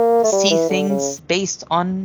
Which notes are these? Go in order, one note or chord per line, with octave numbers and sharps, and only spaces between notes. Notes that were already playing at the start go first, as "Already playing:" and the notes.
Already playing: A#3
A3
G3
E3
D3
C#3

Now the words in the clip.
see things based on